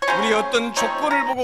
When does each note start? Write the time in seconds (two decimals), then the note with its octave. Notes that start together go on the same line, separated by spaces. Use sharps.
0.02 C#5
0.08 C#3 F#3 C#4 C5
0.77 F3 C4 D#4 C#5
1.11 A#5